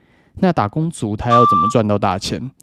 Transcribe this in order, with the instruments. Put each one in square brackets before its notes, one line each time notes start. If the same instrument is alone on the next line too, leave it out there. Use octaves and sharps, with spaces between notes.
[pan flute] D6